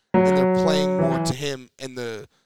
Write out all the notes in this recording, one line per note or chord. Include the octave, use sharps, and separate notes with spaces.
F#3
E3